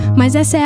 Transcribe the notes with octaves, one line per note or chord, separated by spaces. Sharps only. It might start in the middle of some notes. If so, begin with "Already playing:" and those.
Already playing: G#2